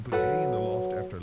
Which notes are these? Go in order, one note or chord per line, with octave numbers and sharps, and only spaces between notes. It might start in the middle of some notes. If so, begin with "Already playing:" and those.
F#3 A4 B4 F#5